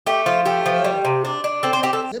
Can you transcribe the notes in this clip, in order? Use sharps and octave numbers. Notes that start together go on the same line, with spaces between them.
A3 G4
F3 F4
A3 G4
F3
G3
C3
D4
D4
C4 A4
C5
C4 G4
A4